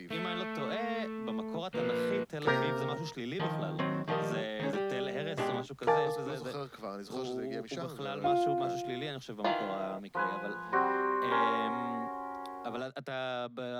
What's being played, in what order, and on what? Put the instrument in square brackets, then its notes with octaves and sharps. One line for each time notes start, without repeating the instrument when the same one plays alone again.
[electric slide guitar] A3
[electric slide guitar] F3 A#3 [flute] B4
[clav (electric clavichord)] C3 A#3 G4 [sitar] A#4
[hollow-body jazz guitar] D#3 F3 A#4 D#5
D#3 F#3 C4
D#3 F3 G3 A#4 D#5
D#3 C#4
G3 G4
B2 G#3 D4 G4
[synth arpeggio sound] A#4 F5 G#5 A5 D6 A6
[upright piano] F4
[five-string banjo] D#3 E3 F4
[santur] F3 B4 G#5
G3 C4 F#4
C#4 A#4 C6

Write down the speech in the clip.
אם אני לא טועה, במקור התנ"כי תל כן. אביב זה משהו שלילי בכלל. זה זה תל הרס או משהו כן, כזה. לא- יש לזה- לא זה- זוכר כבר, אני זוכר שזה הגיע משם. הוא בכלל כן. משהו שלילי, אני חושב, במקור המקראי, אבל... אבל אתה,